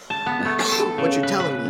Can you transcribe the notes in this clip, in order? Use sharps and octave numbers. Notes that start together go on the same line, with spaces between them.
A5
B3
A3
A4
C#3
B4
B4